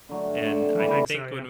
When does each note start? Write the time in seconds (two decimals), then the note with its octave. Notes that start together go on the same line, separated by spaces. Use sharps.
0.09 D3 F#3 A3
0.26 G2
0.45 D3 F#3 A3
0.62 C3
0.79 E3 G3 B3